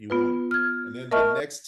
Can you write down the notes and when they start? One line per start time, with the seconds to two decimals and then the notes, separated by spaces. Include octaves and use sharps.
0.10 B3 F4 B4
0.51 F6 G#6
1.11 A#4 D#5 E5 A5 C#6 F6